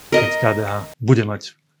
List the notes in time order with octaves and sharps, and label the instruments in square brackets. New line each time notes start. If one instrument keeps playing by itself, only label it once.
[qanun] A#4 D#5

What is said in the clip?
keď KDH bude mať